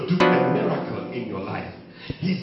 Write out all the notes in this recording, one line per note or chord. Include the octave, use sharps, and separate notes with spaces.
F3 F#3 B3 D4 F#4 B4